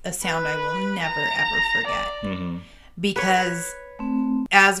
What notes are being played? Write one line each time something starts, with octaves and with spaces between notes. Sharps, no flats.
B4
A#5
D5
B4 C#5
A3 C4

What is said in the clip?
a sound I will never ever forget. Because, as